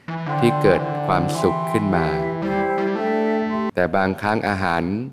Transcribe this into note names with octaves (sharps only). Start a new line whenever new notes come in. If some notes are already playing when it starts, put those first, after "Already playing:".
E3
D3 C5 G5 C6
E3
D3 E4 C5 G5
E3 G4 E5 G5 C6
E4 G4 E5
G3 E4 G4 C5
G3
A3 D4 A4 E5 G5
G4 E5 C6